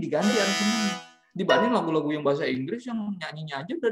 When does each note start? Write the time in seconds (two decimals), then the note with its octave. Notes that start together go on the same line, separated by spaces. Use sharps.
0.20 E3 B3
1.49 C5 E5 B5 C6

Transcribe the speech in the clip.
diganti aransemennya. Dibanding lagu-lagu yang bahasa Inggris yang nyanyinya aja udah